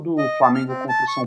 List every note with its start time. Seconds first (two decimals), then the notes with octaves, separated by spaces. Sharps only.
0.18 D#5
0.42 A5
0.55 F6
0.69 C4
0.89 A5
1.08 C#6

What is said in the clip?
do Flamengo contra o São